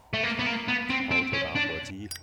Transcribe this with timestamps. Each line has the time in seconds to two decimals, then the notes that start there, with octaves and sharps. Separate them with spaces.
0.14 A3
0.23 A#3
0.39 B3
0.46 A#3
0.68 B3
0.90 C4
1.11 C4
1.34 C#4
1.56 D4